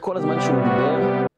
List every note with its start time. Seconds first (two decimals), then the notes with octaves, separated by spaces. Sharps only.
0.13 C3 G3 B3 G4
0.49 F#4
0.84 G4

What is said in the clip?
כל הזמן שהוא דיבר,